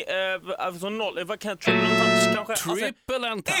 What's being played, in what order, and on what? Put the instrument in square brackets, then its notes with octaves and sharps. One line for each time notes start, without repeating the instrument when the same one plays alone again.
[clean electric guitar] A#2 F#3 A3 [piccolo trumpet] E5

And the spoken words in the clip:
Eh, alltså noll, eh, vad kan triple and touch kanske? Alltså, Triple and touch.